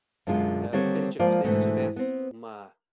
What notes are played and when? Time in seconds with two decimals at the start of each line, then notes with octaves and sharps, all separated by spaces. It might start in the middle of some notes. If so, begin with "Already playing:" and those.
0.27 F#2 B2 D3 G#3 F4
0.72 D3 D#3 G3 A#3 C4 C#5
1.19 F3 G#3 A#3 F4 D5
1.44 G#2 B2 D3 E3 A3
1.96 B3 C4